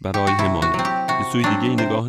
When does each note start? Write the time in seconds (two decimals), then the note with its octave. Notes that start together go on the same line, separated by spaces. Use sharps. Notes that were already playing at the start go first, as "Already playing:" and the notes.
0.14 G4
0.27 F#4
0.39 C3 E4
0.62 F#4
0.74 F#3 C4
0.85 G4
1.08 C3 F#4
1.44 F#3 C4 D4
1.78 C3 C5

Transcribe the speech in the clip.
برای حمایت. به سوی دیگه ای نگاه